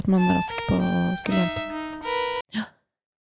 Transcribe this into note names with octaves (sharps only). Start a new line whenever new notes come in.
A5
A#4
G5
D#4 E5
D#4
A#4 B4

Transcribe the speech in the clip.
at man var rask på å skulle hjelpe deg. Ja.